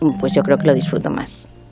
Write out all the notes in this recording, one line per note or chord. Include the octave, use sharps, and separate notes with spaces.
G3
F3
G3
D#3
F3